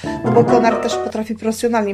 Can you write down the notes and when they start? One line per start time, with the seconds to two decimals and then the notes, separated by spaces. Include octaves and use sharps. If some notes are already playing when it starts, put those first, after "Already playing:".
0.04 D2 D3 E4 A5
0.24 G2 B2 B3 A4 F5 C6
0.35 A#2 D3 E3 A#3 D#4 G#4
0.46 G#3 B3 F4 F#4 C5 E5
0.70 A#4 C5 D5 D#5 E6
0.91 F#4 D#5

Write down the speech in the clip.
no bo Konar też potrafi profesjonalnie.